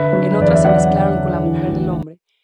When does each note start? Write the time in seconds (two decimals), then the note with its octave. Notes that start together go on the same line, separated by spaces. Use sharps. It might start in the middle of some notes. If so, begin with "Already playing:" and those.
Already playing: D3 B4 E5
0.13 F#3
0.31 B4
0.39 E2 D5
0.54 E5
0.64 F#3 D5 F#5
0.90 D3
1.16 D3
1.42 E3
1.67 A1